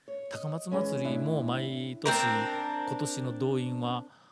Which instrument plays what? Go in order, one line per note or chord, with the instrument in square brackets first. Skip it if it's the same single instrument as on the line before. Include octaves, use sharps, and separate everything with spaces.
[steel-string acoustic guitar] C#5
D#5
E3 G#3 C#4
A2 D#3 D4 E4
[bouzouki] C4 D4 A#4